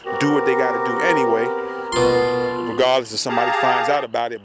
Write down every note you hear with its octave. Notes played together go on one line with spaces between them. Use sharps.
B3 C4 F#4 G4 A#4
B2 D#3 F4 C6
G4 G#4 F5 A5 A#5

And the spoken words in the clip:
do what they got to do anyway regardless if somebody finds out about it.